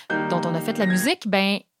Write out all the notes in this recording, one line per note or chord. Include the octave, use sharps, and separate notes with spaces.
D#3 G3 A#3 D#4 G6
A#6
G#6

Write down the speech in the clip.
dont on a fait la musique, ben